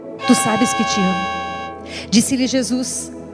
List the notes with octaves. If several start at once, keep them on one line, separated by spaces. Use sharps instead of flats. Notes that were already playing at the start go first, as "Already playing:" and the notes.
C#5 G5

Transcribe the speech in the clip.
tu sabes que te amo. Disse-lhe Jesus: